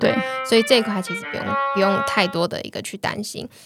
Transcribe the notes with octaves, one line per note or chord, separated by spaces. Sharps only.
C4
D5
C3
A#4
D3
C#4
C#4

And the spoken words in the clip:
对，所以这一块其实不用不用太多的一个去担心。